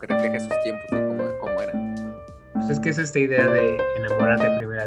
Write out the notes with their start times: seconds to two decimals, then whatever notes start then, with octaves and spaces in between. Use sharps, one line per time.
0.10 A2 D5
0.51 D#5
0.92 A#2 D5
1.19 C5
1.46 D5
1.73 A2
2.55 A2
3.38 A#2 C5
3.48 D5
3.58 C5
3.79 C5
4.10 C5
4.19 A2 D5
4.40 D#5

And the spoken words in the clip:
que refleja esos tiempos y cómo, cómo eran. Pues es que es esta idea de enamorarte a primera